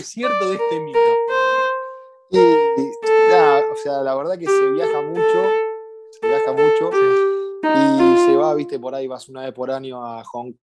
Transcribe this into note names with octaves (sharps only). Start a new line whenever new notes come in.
D5
A#4
A#4
C5
A#4
A4
G4
A4
A4
A4
A4
G4
D#4
F4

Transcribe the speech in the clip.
cierto de este mito? Y nada, o sea, la verdad que se viaja mucho, se viaja mucho Sí. y se va, viste, por ahí vas una vez por año a Hong